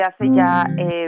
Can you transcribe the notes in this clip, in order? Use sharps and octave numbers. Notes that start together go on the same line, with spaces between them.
B2 C4
F#3
F#3
D#3